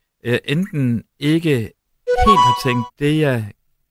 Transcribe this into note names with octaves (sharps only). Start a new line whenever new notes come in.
B4
F#5
C#6
B5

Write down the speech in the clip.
øh, enten ikke helt har tænkt det, jeg